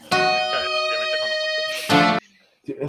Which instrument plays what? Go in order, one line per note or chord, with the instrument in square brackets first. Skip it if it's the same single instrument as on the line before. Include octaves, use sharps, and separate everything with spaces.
[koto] F#4 [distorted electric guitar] D#5
[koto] D3 F3 D4 [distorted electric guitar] A3